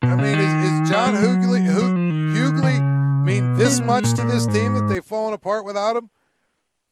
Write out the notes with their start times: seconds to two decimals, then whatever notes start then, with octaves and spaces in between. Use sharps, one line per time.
0.03 B2
0.19 C#3
0.34 D#3
0.92 F#3
1.06 G#3
1.22 F#3
1.81 F#3
1.96 F3
2.10 D#3
2.63 D#3
2.70 C#3
3.29 B2
3.65 C#4
3.72 B3
3.80 A#3
3.89 G#3
4.04 A#2
4.18 A#2
4.48 G#2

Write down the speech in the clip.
I mean, is is John Hugley Hugley mean this much to this team that they've fallen apart without him?